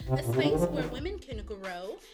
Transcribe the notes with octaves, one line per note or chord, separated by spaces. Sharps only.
C3
A#2
C3
D3
D#3
F3
D#3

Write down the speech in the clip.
a space where women can grow,